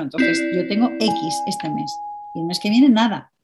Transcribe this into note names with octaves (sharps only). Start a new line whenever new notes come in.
C4 E4 D5
G#5